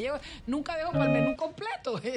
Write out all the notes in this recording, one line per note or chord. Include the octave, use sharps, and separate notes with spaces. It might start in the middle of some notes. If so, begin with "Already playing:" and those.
D3 D#3 C#4 D#5